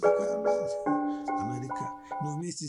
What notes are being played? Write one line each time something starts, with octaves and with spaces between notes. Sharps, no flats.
G#4 B4 D5 G#5
G#4 B4 D5 G#5
D4 G4 C5 G5
D4 G4 C5 G5
C5 G5 B5
C5 G5 B5